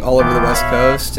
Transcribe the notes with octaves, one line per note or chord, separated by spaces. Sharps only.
D#3 E3 B3 F4 D6 G6
C#5 E5 F5 B5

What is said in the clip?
all over the west coast